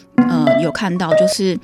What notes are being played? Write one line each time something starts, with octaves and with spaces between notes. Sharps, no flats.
B3
E5
D#5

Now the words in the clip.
呃，有看到就是